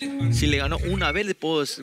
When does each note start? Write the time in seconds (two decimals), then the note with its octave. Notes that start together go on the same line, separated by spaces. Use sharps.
0.02 C#4
0.21 A#2
0.35 D2
0.49 E2
0.65 B1
0.80 C2
0.98 C#7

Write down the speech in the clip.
Si le ganó una vez,